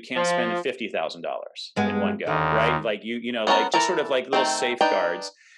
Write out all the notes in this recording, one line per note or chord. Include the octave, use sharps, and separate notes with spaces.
F3
G2 G#3 B3
D#2 D3
B3 C#4 F4 A#4 A5
E3 A4 A#4 A#5
D#3 A3 C4
D4 D#4 B4 G5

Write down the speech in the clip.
can't spend $50000 in one go right? Like you you know like just sort of like little safeguards.